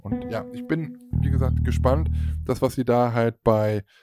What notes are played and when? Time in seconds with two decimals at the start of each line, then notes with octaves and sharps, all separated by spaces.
0.12 B3
1.13 D#1